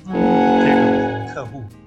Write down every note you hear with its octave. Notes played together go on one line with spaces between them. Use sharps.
F#1 F#5 G#5